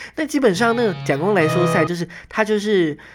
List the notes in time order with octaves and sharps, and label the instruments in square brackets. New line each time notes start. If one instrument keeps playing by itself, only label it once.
[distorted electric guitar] C#3 G#5
[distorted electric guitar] C3 [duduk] E3 [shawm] D#5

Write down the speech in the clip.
那基本上，那个蒋公来说菜，就是他就是